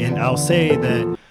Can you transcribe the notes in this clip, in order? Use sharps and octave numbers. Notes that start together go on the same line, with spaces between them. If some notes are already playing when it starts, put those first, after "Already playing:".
Already playing: E2 F3
D3
D3
E2
A#2 A4
F3